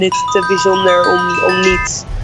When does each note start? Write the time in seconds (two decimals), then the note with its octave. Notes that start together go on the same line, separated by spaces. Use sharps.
0.12 B5
0.28 D#6
0.43 G6
0.58 B5
0.73 B5
0.88 D#6
1.04 G6
1.19 B5
1.34 E7
1.49 A6
1.65 C7